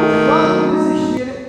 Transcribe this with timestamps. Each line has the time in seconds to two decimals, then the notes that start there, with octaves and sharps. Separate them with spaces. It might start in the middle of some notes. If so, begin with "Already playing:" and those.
Already playing: D#3 A3
0.13 A3
0.43 F#3
0.73 D#4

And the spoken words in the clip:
o fato de existirem